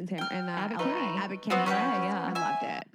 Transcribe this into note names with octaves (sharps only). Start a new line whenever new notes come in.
G5 F6
A3 D#4 B4
B3 C4 F#4
C#4 B4 F#5 G5
E5 G#5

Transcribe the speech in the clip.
In San uh, LA. Abbot Kinney. In and I LA, just- yeah. I loved it.